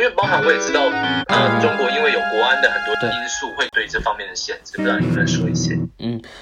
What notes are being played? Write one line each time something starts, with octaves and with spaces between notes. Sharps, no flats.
C2 D3 F#6 D7
G3 E4 G#4 B4
C#4 E4
A2 D#4 F#5
E3 C4 C#4 A#4 A6 G7
G3 G#3 B4 F5 G#5
G3 D#4
F2 B2 D#3 E3 F#3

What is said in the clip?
因为包含我也知道，呃，中国因为有国安的很多因素，会对这方面的限制。不知道你能不能说一些？嗯。